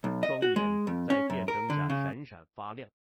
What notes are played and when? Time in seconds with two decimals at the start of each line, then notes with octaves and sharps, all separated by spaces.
0.04 B1
0.23 D#5
0.42 F#4
0.56 G#3
0.87 F2
1.10 C#4
1.30 F#2
1.48 A#4
1.70 D3
1.90 C#3